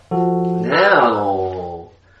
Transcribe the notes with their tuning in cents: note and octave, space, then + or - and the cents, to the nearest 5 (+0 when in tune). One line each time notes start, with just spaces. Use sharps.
F3 +0 F#4 +0 A4 +10
B4 +0 E6 +0